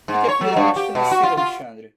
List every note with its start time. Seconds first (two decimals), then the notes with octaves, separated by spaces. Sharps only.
0.08 G#2
0.28 C#5
0.41 F#3
0.56 G2
0.76 G4
0.95 B2
1.11 F#4
1.23 F4
1.37 F4